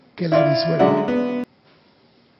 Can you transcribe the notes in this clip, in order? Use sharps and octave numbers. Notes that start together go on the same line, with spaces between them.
E4 F4 D5
D3 F#3 G#3 D5 E5 F#5
B3